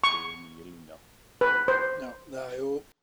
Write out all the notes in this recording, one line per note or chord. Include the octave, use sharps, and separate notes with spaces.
C#6
B4
C5